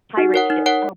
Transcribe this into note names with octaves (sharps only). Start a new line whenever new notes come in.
D#4 F#4
A#4 C#5 F#5
D#4
A#4 C#5 F#5